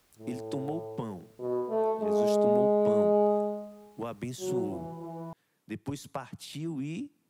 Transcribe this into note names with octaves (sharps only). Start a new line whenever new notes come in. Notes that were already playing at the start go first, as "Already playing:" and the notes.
A2
B2
A3
G#3
F#3
E3
E3